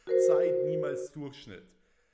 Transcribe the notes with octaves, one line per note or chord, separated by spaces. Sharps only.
F#4 A#4 C5